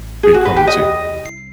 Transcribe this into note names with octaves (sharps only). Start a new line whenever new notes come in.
G#4
F#4
B4
G4
D#5